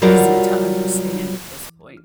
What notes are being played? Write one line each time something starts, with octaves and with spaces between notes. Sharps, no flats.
F#3 G3 F4 F#4 A#4 D5